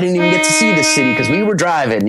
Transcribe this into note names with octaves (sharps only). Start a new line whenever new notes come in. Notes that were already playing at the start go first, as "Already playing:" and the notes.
D#4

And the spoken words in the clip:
didn't even get to see this city because we were driving.